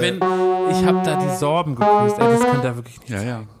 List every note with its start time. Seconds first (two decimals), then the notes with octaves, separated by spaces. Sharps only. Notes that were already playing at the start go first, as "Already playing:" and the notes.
0.21 F#3
1.81 G#3
2.21 A#3
2.41 B3